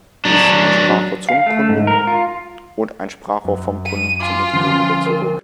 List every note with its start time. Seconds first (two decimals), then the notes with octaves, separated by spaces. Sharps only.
0.25 F#3 D4
1.29 F5
1.46 A3
1.69 G#2
1.87 A#4
2.07 F4
3.45 F#2
3.85 D#7
4.20 F4 G#5 D6
4.53 D3 F3 C#4
5.06 A#4